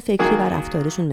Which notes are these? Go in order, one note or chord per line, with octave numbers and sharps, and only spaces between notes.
D#3 F#3 A#3 G#4